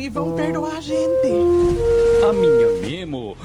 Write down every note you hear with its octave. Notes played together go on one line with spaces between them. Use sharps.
E3
C5
F4
A#4
A#4